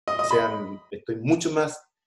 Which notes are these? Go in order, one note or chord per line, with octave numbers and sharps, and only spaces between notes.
D#5
D#5
B5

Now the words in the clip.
O sea, estoy mucho más